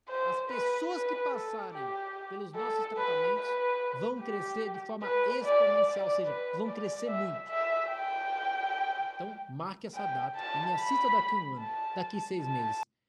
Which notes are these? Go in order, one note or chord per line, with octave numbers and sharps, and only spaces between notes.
C5
B4
B4
A4
G4
A4
B4
B4
G4
B4
D5
D5
B4
D5
E5
E5
G5
G5
A5
B5
A5
A5